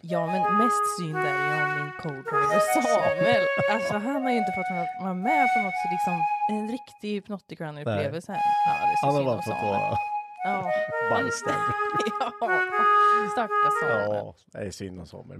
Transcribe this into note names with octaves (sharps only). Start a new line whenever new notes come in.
D#5
G#5
G#4
F#4
A#4
G#4
D#5
F#5
D#5
C#5
C#5
D#5
F#5
F#5
G#5
G#5
G#5
F#5
D#5
A#4
G#4
F#4
G#4
G#4
A#4